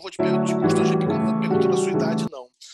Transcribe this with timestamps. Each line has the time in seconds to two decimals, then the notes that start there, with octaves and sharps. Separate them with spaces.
0.19 D3 F#3 A3 E4
0.33 F#4
0.48 E4
0.62 A2 E3 G3 F#4
1.06 C#3 E3 A3
1.50 C#3 G3 F#4
1.94 C#3 E3 A3